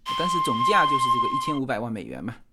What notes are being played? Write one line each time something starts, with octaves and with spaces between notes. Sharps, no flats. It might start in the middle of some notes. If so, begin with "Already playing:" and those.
C6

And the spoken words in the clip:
但是总价就是这个一千五百万美元嘛，